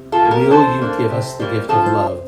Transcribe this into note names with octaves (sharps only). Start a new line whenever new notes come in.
F4 A4
G3 A#3
G4 A#4
E3 A4 C5
A#3 D4
C3
G3 A#3
F3 F4 A4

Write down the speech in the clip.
will you give us the gift of love?